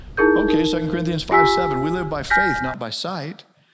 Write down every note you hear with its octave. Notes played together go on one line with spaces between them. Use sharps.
D#4 E4 G#4 A#4 G6
D#4 A#4
F4 G4 G#5 E6 B6
G#5 F6 G6 A#6 B6